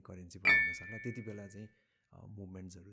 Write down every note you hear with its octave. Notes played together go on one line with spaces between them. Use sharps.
A6 C#7 D7